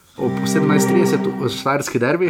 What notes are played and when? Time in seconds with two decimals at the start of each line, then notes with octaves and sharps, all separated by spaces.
0.19 C3 G3 G4 A#4